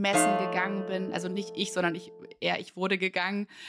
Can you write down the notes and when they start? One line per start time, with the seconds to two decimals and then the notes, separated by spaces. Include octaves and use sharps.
0.13 F3 A3 D#4 C#5 F5